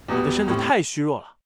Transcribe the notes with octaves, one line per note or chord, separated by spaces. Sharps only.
E2 B2 G3 B3
A2 G3 C4